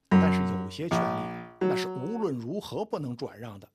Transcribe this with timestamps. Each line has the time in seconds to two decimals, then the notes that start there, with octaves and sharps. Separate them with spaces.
0.11 F#2
0.91 A#1
1.61 F#3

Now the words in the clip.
但是有些权利那是无论如何不能转让的。